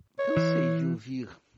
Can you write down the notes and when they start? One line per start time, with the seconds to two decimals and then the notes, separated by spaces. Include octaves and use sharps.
0.19 C#5
0.37 E3